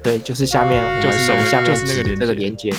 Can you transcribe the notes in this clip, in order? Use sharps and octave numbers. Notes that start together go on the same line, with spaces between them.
F#4 F5